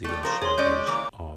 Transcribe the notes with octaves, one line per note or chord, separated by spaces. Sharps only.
G3 A3
F3 A#4 C5
G#4 C#5 C6
G#3 C#4 D5 G6
E3 A#3 D6